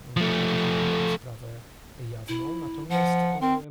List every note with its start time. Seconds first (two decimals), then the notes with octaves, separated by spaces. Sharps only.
0.17 F3 A3
2.28 E4
2.90 F3 F#5
3.41 C4 A#4